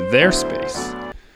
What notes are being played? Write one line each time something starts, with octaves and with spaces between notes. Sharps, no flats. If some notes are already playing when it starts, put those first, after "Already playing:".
Already playing: C5
D2 D3 F#3 B3 E4
D2 D3 F#3 B3 D5